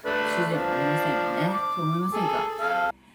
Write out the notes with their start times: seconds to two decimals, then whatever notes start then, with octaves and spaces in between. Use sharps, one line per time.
0.06 A3 D4 B4
0.52 F3 D4
1.53 D6
2.14 G#4 A4
2.61 A4 F5